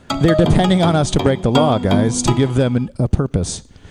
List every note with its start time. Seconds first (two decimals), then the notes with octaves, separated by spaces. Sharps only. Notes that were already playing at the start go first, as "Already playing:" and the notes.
0.10 C#4 E5
0.28 D#5
0.46 D#2
0.64 G#4
0.83 F#2
1.20 F#2
1.55 B3 A#4
1.91 E2
2.28 E4 G#4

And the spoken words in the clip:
They're depending on us to break the law, guys, to give them an, a purpose,